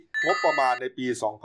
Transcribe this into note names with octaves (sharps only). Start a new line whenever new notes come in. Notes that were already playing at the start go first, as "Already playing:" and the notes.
A6
B6
D#6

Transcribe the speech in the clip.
งบประมาณในปี